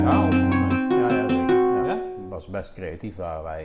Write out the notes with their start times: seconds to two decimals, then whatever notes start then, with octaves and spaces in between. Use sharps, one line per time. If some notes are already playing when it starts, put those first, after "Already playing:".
Already playing: F#2 D#4
0.11 C4
0.32 C4
0.51 C#5
0.70 C4
0.90 F#4
1.10 C4
1.29 C4
1.49 F#4